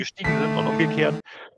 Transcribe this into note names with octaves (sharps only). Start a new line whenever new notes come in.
D3 D#3 A3 B6